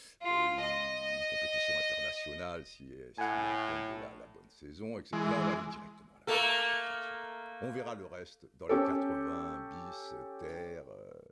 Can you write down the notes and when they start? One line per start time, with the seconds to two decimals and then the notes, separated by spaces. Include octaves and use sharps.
0.23 F4
0.62 D#5
3.18 A2 F#5 G#5
5.13 E3 G#3
6.27 A3 A#3 A4
8.69 C#4 G4 A4